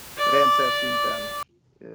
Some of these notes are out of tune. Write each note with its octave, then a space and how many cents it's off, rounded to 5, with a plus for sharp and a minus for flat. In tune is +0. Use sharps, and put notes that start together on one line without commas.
D5 -10